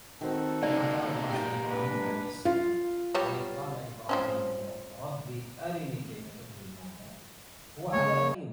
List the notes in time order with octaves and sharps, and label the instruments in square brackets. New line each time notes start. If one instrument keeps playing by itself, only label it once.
[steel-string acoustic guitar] D#3 C4 [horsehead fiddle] F#4 A4
[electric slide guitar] G#3 A#3 [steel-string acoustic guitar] D#4 D#5 [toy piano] D5
[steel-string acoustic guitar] G4 G5
[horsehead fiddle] D4 B4
[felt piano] F4
[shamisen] F#3 G3 C#5
F3 C4 C#4
[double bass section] C#3 A#3 [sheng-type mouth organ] C#5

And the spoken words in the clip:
كما قال الله عن إبراهيم عليه السلام وإذ قال إبراهيم ربي أرني كيف تحيي الموتى. هو على يقين